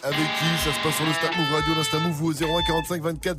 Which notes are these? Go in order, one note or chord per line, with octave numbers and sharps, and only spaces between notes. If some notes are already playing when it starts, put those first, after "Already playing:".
G#3 G4
E3
A4
A5